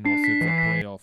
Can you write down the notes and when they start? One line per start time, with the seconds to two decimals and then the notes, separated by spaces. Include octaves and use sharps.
0.06 D4 C7
0.24 B6
0.41 E3
0.48 C7
0.58 B6